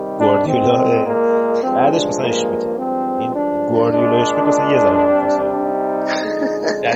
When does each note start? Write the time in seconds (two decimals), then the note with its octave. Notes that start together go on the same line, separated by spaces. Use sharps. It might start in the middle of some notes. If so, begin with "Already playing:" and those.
Already playing: C3 D#3 G3
0.20 D4
0.48 A#2 G#3 C4
1.06 A#3
1.63 G2 F3 G#3 C4
1.92 D4
2.20 A#3
2.77 G2 F3 G#3 C4
3.36 D4
3.92 A#2 G#3 D4
5.07 C3 G3
5.64 D#4
6.22 F2 D3 G#3